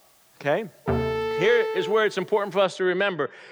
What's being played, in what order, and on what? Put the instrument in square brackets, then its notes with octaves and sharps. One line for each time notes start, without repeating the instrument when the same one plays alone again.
[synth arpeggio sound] D#2 C3 [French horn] A4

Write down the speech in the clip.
Okay? Here is where it's important for us to remember.